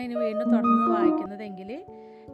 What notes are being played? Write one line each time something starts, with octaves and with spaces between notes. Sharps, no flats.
D#5
A#3
D#6
F4
D#4